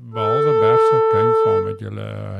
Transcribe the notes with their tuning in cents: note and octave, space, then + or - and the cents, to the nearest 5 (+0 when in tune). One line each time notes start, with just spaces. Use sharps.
A4 +15